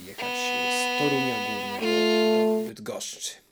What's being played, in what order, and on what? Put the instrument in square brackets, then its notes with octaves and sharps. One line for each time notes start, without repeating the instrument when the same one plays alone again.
[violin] B3
[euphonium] A3 [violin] F4